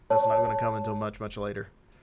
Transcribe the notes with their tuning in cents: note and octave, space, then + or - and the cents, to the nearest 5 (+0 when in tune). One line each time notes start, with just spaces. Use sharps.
C#5 +0 A5 +0